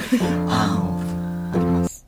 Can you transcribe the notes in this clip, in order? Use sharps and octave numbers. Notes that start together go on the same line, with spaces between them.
F2 F3 D4 A4
F2 F3 C4 A4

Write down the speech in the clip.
あの、あります。